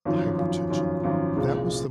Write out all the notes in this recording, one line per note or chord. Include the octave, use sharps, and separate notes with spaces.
G#1 F#2 F3
G#1 F#2 F3
G#1 F#2 F3
G#1 F#2 F3
C2 A#2 G#3